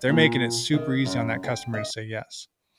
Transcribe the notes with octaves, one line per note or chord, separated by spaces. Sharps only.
A#2
D#3
F#2
G5
D#5